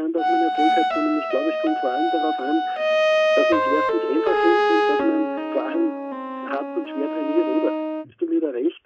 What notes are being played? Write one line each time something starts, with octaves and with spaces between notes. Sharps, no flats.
F#5
F#5
E5
D#5
F#5
F#5
D#5
C5
A4
G#4
C#4
D#4
C#4
C4
C#4
D#4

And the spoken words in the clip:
an, dass man Erfolg hat, sondern ich glaube, es kommt vor allem darauf an, dass man es erstens einfach hält und dass man vor allem hart und schwer trainiert, oder? Bist du mir da recht?